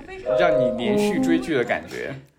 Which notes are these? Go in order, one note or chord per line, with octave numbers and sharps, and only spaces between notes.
B4 C5 D#5
G#3
C4